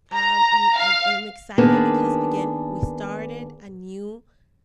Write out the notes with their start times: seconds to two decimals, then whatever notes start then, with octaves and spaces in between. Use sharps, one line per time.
0.14 A#5
0.77 F5
1.58 D#3 A#3 B3 D4 G#4 B4